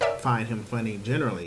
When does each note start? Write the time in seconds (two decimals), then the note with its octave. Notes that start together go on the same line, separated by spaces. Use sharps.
0.01 A#4 C#5 D5 E5 G#5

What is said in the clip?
find him funny generally.